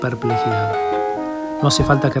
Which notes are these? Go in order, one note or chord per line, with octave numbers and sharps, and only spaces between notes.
G#4
A4 F#5
F5
A4
G#4 F#5
D#4
G5
G#5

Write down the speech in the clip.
perplejidad. No hace falta que